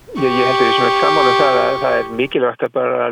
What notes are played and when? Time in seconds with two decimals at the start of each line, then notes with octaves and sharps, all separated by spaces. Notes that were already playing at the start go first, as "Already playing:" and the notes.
0.22 G4 C#6